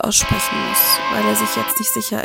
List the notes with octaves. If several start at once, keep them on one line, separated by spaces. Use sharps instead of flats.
C#4 E4 C5